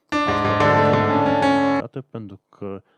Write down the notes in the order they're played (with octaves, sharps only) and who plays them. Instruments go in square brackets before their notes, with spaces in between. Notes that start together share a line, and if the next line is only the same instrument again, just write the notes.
[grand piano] D4
G#2
G#2
[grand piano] D3 [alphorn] D4
[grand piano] A3
D3
[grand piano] C#4 [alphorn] D4
[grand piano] C#4
C#4